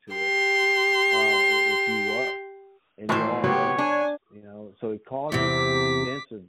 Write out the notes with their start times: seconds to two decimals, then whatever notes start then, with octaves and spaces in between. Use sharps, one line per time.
0.14 G4 C6
3.09 G#1 A2 E3 C5 C#6
3.44 C#3 F#3 B3 G4 C#5
3.78 D4 G#5
5.32 E2 C3 D6 B6